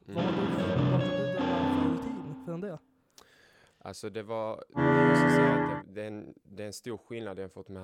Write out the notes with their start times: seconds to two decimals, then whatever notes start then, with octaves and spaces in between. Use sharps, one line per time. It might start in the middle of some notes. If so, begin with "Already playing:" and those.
0.19 F3 G3 A3 C4 D4 E4
0.58 G2 A#4 C#5
0.75 C3 F3 D4
1.01 C#5
1.39 C4 D4 A#4 A5
4.77 E2 C#3 D4